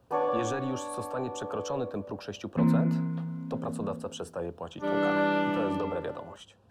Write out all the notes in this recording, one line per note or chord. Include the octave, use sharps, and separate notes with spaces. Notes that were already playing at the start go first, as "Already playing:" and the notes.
B3 D4 C#5 D5
E3 A#3 C4
E3 G3 D4